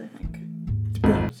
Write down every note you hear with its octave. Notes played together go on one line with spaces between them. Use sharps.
E3 A3
D#2 G#2
G#1 F2